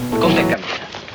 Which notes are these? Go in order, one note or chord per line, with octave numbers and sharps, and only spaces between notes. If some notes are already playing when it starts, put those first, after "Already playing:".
Already playing: B2
A2 A3
F#3
E3
F#3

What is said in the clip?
Conta e cammina.